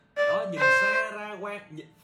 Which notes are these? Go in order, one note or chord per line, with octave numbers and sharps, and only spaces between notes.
D5
C5